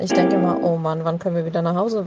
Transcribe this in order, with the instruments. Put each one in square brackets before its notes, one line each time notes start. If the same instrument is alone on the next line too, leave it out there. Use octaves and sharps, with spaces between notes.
[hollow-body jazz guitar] G#3 A#3 C4 C#4 E4 G4